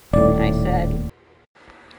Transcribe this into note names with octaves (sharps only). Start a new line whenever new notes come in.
D#1 A2 D5